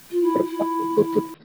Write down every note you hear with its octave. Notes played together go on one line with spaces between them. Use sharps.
F4
E4
E4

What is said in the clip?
bertekuk lutut